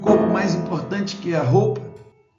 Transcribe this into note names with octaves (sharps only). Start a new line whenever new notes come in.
F2 E3 A3 D#5